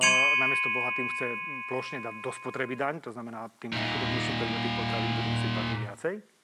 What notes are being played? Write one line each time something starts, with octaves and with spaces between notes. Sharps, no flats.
C6 G#6 C#7 D#7 F7 F#7
A#2 D#4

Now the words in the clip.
namiesto bohatým chce plošne dať do spotreby daň, to znamená tým najchudobnejším, ktorí do tých potravín budú musieť platiť viacej.